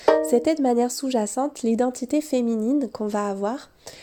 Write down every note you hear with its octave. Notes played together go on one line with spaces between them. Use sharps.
D#4 A#4 D5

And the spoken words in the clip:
c'était de manière sous-jacente l'identité féminine qu'on va avoir